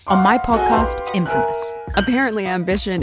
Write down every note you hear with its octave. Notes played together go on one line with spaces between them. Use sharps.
F5 F#5 C6 D6
F#4 A4 D#5 G#5
G4 B4 F5 C6
A#4 E5 G#5 F#6
G6 F#7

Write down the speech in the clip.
on my podcast, Infamous. Apparently, ambition